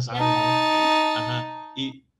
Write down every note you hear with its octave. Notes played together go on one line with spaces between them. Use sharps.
D#4 A5